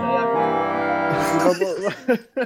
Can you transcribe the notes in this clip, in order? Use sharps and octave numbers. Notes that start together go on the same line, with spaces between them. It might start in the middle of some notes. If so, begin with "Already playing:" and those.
Already playing: C3 G3 A#3
G2 E3 G3 A#3 G#5
F5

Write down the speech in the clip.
Na jakość poszliśmy. Kurwa, bo,